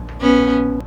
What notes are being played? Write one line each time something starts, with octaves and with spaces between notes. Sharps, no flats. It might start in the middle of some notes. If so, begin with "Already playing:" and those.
B3 C#4